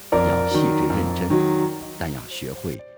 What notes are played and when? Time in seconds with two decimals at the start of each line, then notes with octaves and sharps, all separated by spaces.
0.12 F2 A#4 D5
0.51 D#3 F#3
0.90 F2
1.30 D#3 F#3